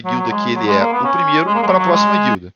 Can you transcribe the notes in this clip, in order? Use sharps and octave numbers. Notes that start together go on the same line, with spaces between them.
F#3
F#3
G#3
F#3
G#3
A#3
B3
C#4
G#3
A#3
G#3
F#3
F#3
G#3